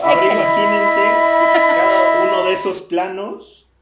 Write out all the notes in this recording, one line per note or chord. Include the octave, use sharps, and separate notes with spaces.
E4 D#5 E5 B5